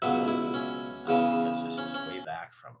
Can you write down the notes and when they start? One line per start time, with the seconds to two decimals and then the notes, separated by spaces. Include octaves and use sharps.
0.02 C#2 B2 F#3 E5
0.28 E4
0.54 C#4
1.07 E2 C#3 E3
1.78 C#4
1.94 C#4